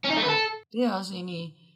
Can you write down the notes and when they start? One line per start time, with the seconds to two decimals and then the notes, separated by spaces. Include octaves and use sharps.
0.04 C#4
0.10 D#4
0.17 A3
0.23 B4
0.29 A4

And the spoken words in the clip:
Ja, det er jeg også enig i.